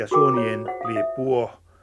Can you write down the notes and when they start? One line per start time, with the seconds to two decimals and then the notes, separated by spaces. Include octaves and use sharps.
0.11 F#4 G#4 A#4 G5 D6
0.34 F4 C#5
0.65 C5 F#5
0.81 F5 D#6
0.96 E5